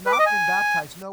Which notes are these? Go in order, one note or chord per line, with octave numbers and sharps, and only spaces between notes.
B4
D6
D#5
G#5